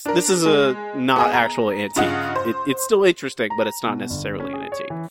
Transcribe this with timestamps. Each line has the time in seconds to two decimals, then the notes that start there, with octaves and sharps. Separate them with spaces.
0.06 D4 A#4
0.46 G#3
1.16 B3 G#4 D#5
1.33 A#5
1.96 G2 C#3 F4 D#5 F5 F#5
2.36 C5
3.50 A#5
3.87 B2
4.10 G1
4.40 C#4
4.53 G#4
4.72 C#5
4.90 E3